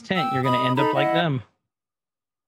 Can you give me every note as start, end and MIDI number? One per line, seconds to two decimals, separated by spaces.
0.16 0.41 79
0.16 0.41 88
0.44 0.72 75
0.44 0.72 83
0.44 0.72 87
0.76 0.93 63
0.76 0.93 69
0.76 0.93 82
0.76 0.93 83
0.93 1.21 64
0.93 1.21 75
0.93 1.21 78